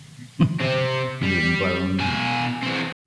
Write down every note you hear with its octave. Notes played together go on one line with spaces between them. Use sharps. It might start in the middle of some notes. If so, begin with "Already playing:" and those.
C3 C4
G3
B2 G#5
E3 C4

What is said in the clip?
Gumpal